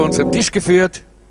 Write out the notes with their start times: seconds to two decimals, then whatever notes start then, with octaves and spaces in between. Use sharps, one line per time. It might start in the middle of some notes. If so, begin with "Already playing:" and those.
Already playing: E2 C#3 F#3
0.17 C4